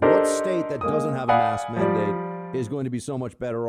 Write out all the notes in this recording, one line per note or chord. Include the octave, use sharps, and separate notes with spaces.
D4 D#4 G4 A4 A#4 C5
G#3 A#3 D#6
D5 F5 F#5 G#5 B5 D#6
F3 G3 D5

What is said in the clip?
What state that doesn't have a mask mandate is going to be so much better